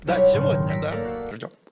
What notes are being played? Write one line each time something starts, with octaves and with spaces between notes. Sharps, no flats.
B1 G3 E4 G4 C#5
D#1 G#2 C#3 C#5 C6 F6
D#3
E6 A#6 B6 C#7 D7
A3 A#3 A4 A#4 D5 E5
F#4 F5 E6